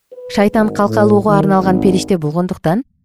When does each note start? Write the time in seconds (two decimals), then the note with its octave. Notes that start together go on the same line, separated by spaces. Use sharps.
0.12 B4
0.53 G#1
0.85 A2
1.28 D#3
1.59 G#1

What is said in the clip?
шайтан калкалоого арналган периште болгондуктан